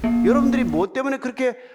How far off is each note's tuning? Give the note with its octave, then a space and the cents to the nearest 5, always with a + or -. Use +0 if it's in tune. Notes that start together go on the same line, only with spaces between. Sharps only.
A#3 +25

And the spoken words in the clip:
여러분들이 무엇 때문에 그렇게